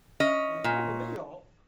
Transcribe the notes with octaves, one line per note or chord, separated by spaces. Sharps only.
C#4 D#5
A#2